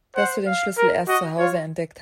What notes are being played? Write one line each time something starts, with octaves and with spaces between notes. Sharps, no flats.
C5 F#5
F5
A#4
F#4 D#5
F4 C#5